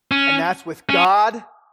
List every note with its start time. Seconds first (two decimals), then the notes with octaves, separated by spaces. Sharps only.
0.11 C#4
0.89 C#4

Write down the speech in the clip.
and that's with God